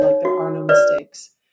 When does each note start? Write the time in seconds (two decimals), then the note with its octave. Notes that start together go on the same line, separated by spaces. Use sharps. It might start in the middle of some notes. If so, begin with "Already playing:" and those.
Already playing: D#4 C#5
0.25 F#4
0.69 B4 D5